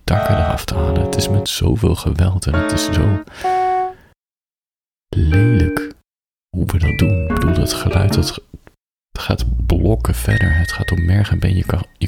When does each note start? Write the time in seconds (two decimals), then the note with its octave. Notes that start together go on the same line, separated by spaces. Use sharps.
0.13 A3 D#5 E5 F#5 G5
0.69 C#3 F#3
2.53 A3 D#4 C#5 F6
3.44 F#4
5.31 D4 A#4 G6 D7
6.83 D3 B6 D7
7.01 A#4 C#5 E7
7.30 G1 E2 A#3 G#4 C#6 F#6
7.47 B1 D#4 F#4 E5
7.91 G4 G#4 D5
8.11 C#3 A3 D#4 F4
9.39 A#1
10.31 A#6